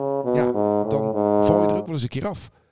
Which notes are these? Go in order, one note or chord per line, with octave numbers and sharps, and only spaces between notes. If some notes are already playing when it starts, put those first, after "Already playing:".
Already playing: C#3
B2
G#2
A2
G#2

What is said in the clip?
Ja, dan val je er ook wel eens een keer af.